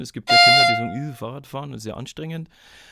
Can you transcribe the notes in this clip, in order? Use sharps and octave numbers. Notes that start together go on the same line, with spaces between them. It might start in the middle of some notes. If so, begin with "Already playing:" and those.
F5